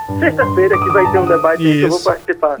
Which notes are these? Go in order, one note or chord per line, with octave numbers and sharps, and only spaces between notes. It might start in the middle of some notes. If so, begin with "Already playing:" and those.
Already playing: A5
G2
D#3
G2 C6
D#3
G2 D6
D#6
D3 D6
A#5
G2 A5
F#5
D3
D#6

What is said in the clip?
sexta-feira que vai ter um debate que eu vou participar.